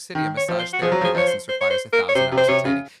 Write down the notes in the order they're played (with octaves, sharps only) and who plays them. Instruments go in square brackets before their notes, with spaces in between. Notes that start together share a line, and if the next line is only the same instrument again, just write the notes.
[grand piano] D#3
[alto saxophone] C#5
[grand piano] F3
[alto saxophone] C5
F#4
[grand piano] F3 [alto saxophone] G#4
[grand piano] F#3
F3
[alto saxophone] G#4
[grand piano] F3 [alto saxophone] C#5
[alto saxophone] C5
C5
C#5
C5
A#4
C#5
[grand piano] C3 [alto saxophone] C5
[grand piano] C3
[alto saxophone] C5
[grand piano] C3 [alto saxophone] C#5
[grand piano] C#3